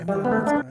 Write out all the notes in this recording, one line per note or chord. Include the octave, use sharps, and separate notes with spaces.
G3
B3
A3
D4